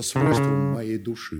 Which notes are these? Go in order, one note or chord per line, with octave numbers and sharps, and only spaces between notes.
C3
C#3
D#3
A#2
C#3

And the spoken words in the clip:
свойство моей души,